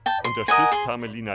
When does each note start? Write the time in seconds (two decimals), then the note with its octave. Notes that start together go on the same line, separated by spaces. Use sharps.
0.06 G5 A5
0.24 C6
0.48 A#4 D#5 F#5 G#5
0.72 G#4 C6